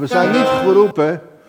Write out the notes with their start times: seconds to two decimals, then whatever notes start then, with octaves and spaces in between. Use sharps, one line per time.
0.11 B3
0.23 D#3
0.34 C4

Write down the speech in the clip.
We zijn niet geroepen